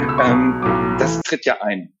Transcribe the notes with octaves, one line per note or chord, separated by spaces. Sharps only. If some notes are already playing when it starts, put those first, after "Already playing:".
Already playing: C#2 B2 A3
E6
C#6
B1 B2 F#3
B1 A2 F#3 D6
E3 A3